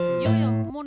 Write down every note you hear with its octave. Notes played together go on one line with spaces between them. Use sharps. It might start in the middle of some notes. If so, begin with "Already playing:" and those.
Already playing: F3
A2